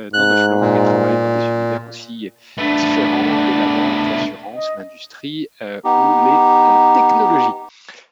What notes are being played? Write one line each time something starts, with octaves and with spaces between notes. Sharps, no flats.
G#2 F#6
A#2
A3 B3 D4
D#5
B3 D#4 G4